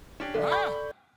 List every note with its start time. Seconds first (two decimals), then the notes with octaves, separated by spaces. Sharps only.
0.20 C#4 D4 G4
0.34 B1 D3 A4 D5
0.51 B5 C#6 G6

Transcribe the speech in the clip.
Huh?